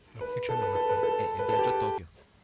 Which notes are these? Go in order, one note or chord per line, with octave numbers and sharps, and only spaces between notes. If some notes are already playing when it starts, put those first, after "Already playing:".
B4
A4
B4
A4
B4
A4
B4
A4
G4